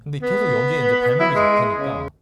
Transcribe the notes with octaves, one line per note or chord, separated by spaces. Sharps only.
B3
E4
G#3
C#3